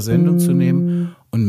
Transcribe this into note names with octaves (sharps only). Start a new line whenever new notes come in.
F3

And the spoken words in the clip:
Sendung zu nehmen und